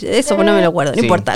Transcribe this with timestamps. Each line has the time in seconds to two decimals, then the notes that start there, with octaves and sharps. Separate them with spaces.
0.28 D4
0.37 E4